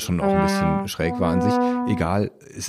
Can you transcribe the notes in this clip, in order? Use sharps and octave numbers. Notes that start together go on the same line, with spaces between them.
G3
B3